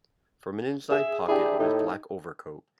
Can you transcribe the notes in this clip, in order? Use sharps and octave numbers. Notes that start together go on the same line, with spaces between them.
G#4 E5
D4 E4 G4 G#4
A2 D#4